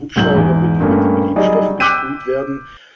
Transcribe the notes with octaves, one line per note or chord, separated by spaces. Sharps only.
C2 G#2 F#3 G6 F#7
E2 G#2
G2 A3 A#3 C#4
F#3 G3 D#4 F#4 G#4 D5
D6 E6 F#6 G6 B6 D#7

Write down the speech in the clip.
Hubschrauber mit, mit, mit Impfstoffen besprüht werden